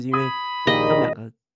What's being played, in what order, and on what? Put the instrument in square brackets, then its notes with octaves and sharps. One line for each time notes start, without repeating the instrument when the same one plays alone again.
[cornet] B5 [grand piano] D#6 G#6 D#7
[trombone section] A#1 A#2 D#3 [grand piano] G4 G#4 F5 [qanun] D#5